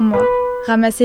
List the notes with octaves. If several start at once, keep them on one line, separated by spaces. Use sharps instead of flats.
B4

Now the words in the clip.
moi, ramasser